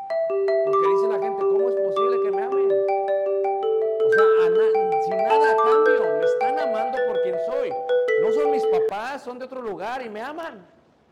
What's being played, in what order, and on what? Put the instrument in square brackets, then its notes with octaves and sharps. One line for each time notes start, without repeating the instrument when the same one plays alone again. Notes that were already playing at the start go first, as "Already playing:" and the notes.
Already playing: [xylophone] G5
E5
G4
E5
G4
D6
G4 B5
E5
G5
G4
D5
D5
G4 D6
G4
G5
G4
D5
G5
D5
G4
G5
A4
E5
A4
G6
A4 E6
A4
A4
G5
G5
E5
G5
A4 A5
E5 G6
D6
A4
E6
B4 G6
E5
B4
G5
E5
G5
B4 A6
B4
E5
B4
G5
B4
A4 B6
A4
G5
A4